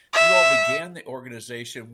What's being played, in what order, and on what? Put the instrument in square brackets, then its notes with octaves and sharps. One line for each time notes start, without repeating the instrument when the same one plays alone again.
[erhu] E5